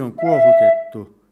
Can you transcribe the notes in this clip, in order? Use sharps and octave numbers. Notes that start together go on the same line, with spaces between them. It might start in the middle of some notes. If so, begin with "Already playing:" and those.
E5
F5
E5